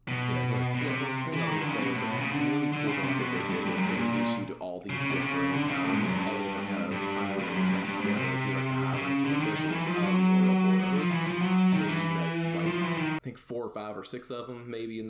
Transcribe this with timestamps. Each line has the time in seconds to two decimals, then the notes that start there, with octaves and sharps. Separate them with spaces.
0.08 B2
0.74 B2
0.86 C3
1.33 E3
1.48 D#3
1.58 D3
1.69 C#3
1.79 B2
1.95 A2
2.10 B2
2.20 C#3
2.31 D3
2.72 D3
2.88 C#3
3.03 C3
3.19 B2
3.34 G2
3.50 G2
3.65 G2
3.76 F#2
3.86 G2
3.97 A#2
4.12 A#2
4.90 C#3
5.00 C#3
5.11 C3
5.21 C#3
5.52 D3
5.67 C#3
5.83 A2
5.93 G#2
6.04 F#2
6.14 G2
6.91 G2
7.38 G2
7.54 F#2
7.69 G2
7.85 G2
8.00 G#2
8.16 C3
8.94 C#3
9.25 D3
9.40 D#3
9.56 D#3
9.71 E3
9.87 F3
10.03 F#3
10.80 F#3
10.95 F3
11.11 E3
11.27 F3
11.42 F#3
11.73 D#3
11.89 E3
12.66 F3
12.82 E3
12.97 D#3